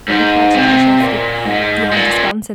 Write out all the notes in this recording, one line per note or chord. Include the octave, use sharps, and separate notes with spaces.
G#2
C3
A#2
G#2
A#2